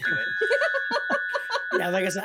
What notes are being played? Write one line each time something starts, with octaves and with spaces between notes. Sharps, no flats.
F#6 G#6 A6